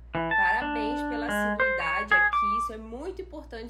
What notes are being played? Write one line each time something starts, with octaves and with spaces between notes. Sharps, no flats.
E3
A5
D4
G#3
C5
C#5
G#4
D6